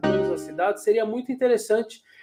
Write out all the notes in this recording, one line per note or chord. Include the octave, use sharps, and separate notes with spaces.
C#2 D#4 G4 F#6